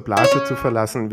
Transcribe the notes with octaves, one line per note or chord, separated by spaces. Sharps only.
E4
C#5
C#4